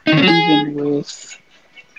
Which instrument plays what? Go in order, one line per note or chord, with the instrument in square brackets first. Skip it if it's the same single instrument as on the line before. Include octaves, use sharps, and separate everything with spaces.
[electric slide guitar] D#4
D#3
C#4
F#3
G#4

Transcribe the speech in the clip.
even with